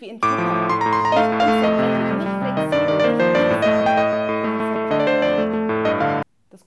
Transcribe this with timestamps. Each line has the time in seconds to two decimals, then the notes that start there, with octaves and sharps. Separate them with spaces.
0.23 A2 D6
0.38 F3
0.54 A2
0.69 A2 C6
0.81 A#5
0.86 A2
0.93 C6
1.01 A2 A#5
1.12 D#5
1.16 A3 F5
1.32 A2
1.40 F5
1.48 A3
1.63 F2 D#5
1.79 C3
1.95 F2
2.10 G3
2.26 G3
2.42 C3
2.57 D#3 D#5
2.72 G2 D5
2.88 D#3 D5
3.00 D5
3.04 A#3 C5
3.19 F3 C5
3.35 G2 D5
3.50 A2
3.62 D#5
3.66 A3
3.81 A3 G5
3.97 A2 D#5
4.13 A2
4.29 A2
4.44 A3
4.60 A3
4.76 A3
4.91 D3 D#5
5.00 D5
5.07 D3 C5
5.22 F2 D5
5.38 A3
5.53 A3
5.69 A2
5.85 G2 D#5
6.00 D3 F5